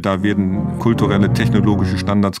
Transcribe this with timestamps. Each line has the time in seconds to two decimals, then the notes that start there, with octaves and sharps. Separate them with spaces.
0.18 F#3 G3
0.50 D#2 B2 F3 G3
0.90 E2 A#2 D3 G3 C4
1.23 B1 C#3 F#3 A#3
1.70 F#2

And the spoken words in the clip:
da werden kulturelle, technologische Standards